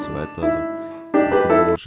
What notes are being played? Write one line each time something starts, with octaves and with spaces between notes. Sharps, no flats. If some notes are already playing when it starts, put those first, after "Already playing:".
Already playing: D4
E4
D4 G4
G4 B4
E4 A4